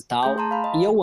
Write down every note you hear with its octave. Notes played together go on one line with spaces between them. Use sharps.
A3 G#4 G6
A5 A#5 C6
F5 B5
D#5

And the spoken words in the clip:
e tal. E eu